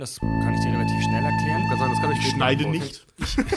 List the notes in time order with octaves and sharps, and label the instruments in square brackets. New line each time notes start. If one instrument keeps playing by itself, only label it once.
[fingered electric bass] A1 [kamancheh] A5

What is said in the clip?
Das kann ich dir relativ schnell erklären. Ich kann sagen, das kann ich, Ich schneide nicht.